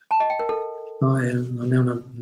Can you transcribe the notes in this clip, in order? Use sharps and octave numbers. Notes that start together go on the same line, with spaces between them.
A5
D#5
G5
A#4
A4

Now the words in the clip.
no, è, non è una...